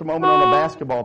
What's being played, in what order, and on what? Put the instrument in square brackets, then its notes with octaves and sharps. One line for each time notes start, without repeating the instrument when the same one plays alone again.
[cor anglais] F#4